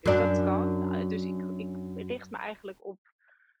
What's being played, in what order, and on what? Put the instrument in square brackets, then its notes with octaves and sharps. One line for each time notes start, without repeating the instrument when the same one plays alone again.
[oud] F#2 D4